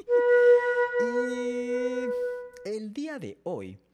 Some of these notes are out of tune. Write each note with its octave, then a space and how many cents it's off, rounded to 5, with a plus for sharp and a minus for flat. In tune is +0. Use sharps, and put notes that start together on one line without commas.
B4 -30
B4 -5